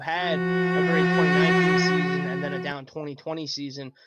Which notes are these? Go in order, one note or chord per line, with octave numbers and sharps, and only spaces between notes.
F3 F#4